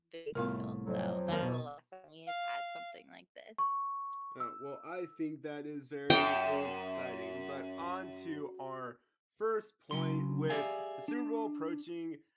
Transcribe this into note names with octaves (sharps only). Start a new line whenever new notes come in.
C2 A2 B3 F4 A#4 F5
F2 F#3
D#2 A#3
B2
F5
C#6
E6
F#2 G5
C#3 F#3 C6
G4 G#4 D5 E5 F5 G#5
D4